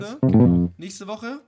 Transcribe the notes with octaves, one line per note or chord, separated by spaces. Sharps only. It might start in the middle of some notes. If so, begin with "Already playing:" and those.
C3
F#2
A2
B2
F2